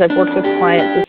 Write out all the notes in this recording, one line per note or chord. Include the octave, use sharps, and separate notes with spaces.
D4
F2
D4 G4
D4
D4 G4